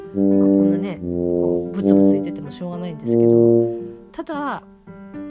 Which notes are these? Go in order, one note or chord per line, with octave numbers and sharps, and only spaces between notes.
G2
F2
G2
A#2